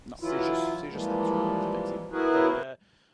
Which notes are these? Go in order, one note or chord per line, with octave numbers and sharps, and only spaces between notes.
E3 F#3 E4 F4
E3 F3 G3 G#3 A#3
B3 E4 F#4 G#4 A#4 B4